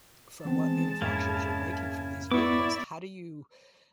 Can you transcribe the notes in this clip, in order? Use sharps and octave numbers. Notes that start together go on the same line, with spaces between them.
E3 G#3 B3 C4 A5
F2 G#2 A#3 C#4 E4
B3 E4 D5 C#6 D6